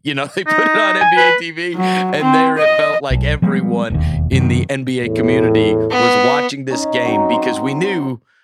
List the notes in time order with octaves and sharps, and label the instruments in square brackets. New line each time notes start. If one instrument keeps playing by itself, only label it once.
[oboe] D#4
[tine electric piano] G#5
[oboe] B4
[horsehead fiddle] F#3
C4
D#5
[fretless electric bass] B1
F3 G3 G#3 B3
E1 D#2
F#2 C3 D#3
[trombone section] E2 A2
[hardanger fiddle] B3
[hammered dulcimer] C#4 D#4
F#3 C4 D#4
C5
C5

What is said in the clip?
You know, they put it on NBA TV, and there it felt like everyone in the NBA community was watching this game because we knew